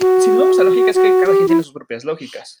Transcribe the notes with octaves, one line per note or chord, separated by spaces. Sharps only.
F#4
F#4
G4
E4